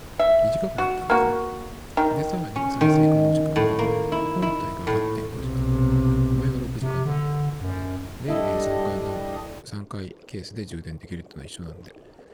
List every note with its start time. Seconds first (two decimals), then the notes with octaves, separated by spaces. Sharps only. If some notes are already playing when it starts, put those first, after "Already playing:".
0.19 E5
0.78 F#4
1.10 A#3 F#4
1.97 D#3
2.56 C#4
2.81 D#3
3.56 A2
3.79 A#3
4.12 E4
4.42 E4
4.87 A2
5.34 B1 C3
6.82 C3
7.05 D3
7.61 F#2
8.28 G3 D4 E4 A4 D#5